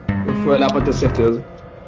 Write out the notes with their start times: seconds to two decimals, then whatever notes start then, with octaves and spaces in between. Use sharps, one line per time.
0.08 G2
0.28 G#3
0.80 F1
1.04 D1